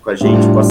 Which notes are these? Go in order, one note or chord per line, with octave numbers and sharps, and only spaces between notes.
A2 G3 D4 F4